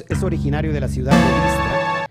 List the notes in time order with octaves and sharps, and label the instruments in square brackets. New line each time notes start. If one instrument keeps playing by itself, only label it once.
[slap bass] C#2 F#2
[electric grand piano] G1 E3 [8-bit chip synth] F3 A#3 [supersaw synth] C#5 A5